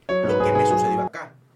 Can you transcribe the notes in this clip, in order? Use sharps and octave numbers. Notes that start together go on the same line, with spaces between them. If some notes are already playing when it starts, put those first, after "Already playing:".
F#3 C#5
G#2
B4
G#2 G#4
G#2 G#4
F#3 G#4
F#3